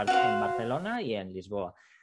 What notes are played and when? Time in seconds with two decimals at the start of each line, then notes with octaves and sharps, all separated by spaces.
0.07 F#4
0.10 F5
0.13 C5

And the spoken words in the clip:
en, Barcelona y en Lisboa.